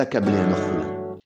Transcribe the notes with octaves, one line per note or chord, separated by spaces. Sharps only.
G2 D3 E3 F#3 A3 C#4 D#4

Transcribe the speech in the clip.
accablez un orphelin.